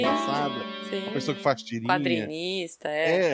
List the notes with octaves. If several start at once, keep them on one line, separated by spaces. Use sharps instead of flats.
G3 A3 D4 F#4 C#5 E5 C#6 E6